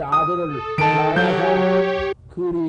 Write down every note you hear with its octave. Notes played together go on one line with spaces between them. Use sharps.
D#6
A4
D#3 A4 A5 D7
F#3 G4 C#5 G6